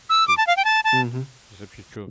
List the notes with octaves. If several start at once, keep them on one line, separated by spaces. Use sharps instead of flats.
E6
D6
A5
F5
G5
A5
A5